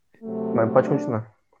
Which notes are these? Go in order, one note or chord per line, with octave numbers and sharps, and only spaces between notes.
C3 F#3 A3
D4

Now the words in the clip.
Mas pode continuar.